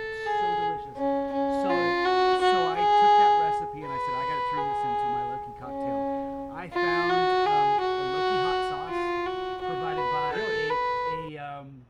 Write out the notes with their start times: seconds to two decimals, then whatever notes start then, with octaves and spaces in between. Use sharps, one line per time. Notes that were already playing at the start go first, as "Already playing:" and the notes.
Already playing: A4
0.26 G#4
0.97 C#4
1.33 C#4
1.70 F4
2.05 F#4
2.41 F#4
2.77 G#4
3.85 B4
4.57 G#4
5.66 C#4
6.73 F4
7.10 F#4
7.46 G#4
7.81 F#4
8.89 F4
9.26 F#4
9.61 F#4
9.98 B4
10.33 A4
10.70 B4